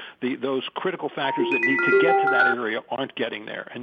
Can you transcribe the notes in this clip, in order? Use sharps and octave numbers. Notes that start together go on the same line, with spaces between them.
A#5
F4
D#7
B6
F6
G4
G5
F6
F#6